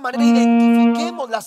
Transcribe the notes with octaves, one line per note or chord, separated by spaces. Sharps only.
A#3